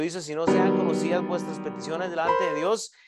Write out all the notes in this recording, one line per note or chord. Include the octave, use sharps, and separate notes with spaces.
D#3 F#3 G3 B3
A#4 C5 B5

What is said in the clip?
dice, si no sean conocidas vuestras peticiones delante de Dios,